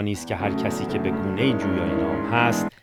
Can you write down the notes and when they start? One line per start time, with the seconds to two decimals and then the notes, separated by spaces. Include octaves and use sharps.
0.14 E2
0.39 C#3 F#3 A3
0.63 E2
0.89 C#3 F#3 A3
1.13 G2
1.38 D#3 G#3 C#4 E4
1.62 G2
1.87 D#3 G#3 C#4 E4
2.12 G#2
2.37 E3 G#3 B3 D4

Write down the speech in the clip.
نیست که هر کسی که به گونه جویای نام هست